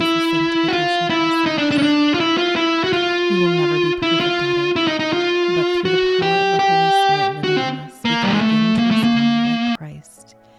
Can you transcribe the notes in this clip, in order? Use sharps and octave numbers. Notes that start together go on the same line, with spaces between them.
E4
F#4
F4
E4
D#4
D4
D4
C#4
D4
F4
E4
F4
E4
F#4
F4
E4
F4
E4
D#4
D#4
F4
F#4
G4
G4
F#4
C4
A#3
G3
G#3
A3
A#3
A3
A#3